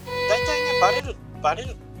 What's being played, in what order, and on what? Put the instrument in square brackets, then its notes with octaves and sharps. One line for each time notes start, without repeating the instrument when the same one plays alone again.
[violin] B4